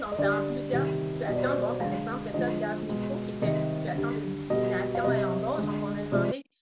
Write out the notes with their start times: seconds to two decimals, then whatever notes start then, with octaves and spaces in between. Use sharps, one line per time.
0.12 D#5
0.18 D3 G3 D5
0.73 C3 D#3 G3
1.26 B2 G3 D#5
1.35 D5
1.43 C5
1.51 D5
1.80 D3 G#3 F5
2.34 D3 F3 G#3 D#5
2.88 B2 G#3
3.42 C3 D#3 G3 D#5
3.96 D3 G3
4.50 B2 G3 D#5
4.95 F5
5.04 C3 G3 D#5
5.58 D3 G#3
6.12 C3 F3 G#3 D5